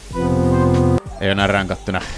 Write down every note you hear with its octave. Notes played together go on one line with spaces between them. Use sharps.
F2 C3 F3 B3 B4
C5